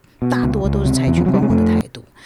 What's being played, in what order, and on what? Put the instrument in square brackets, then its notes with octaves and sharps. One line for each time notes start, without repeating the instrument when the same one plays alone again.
[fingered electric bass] B2
C#2
C#2
C3
E2
F3
C3 F#3
G3
G#3
F2 A3